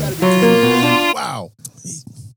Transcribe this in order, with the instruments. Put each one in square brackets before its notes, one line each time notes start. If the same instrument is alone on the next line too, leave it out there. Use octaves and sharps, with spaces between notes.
[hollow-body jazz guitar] F#3 [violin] F4
[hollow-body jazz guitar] A#3
B2
D4